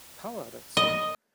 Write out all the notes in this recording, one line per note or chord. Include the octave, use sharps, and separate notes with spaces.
D#5